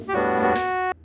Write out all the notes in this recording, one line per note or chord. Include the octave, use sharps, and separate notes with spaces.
G4
A2 G3 B3 D4 F#4
F#4